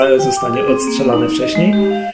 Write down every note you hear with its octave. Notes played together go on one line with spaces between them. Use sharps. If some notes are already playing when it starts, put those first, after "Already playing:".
G4
G5
D6
G#4
C4
A#3
D#4
D#5
G#3
G4
F5